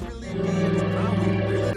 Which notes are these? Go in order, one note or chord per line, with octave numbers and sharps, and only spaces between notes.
G#2 E3 F#3 G4 C#5 D5